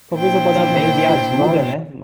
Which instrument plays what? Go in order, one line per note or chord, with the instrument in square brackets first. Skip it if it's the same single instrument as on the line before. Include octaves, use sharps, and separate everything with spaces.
[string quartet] A#2 D4 E4 C5 G5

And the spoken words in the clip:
Talvez é baseado Também de ajuda, né?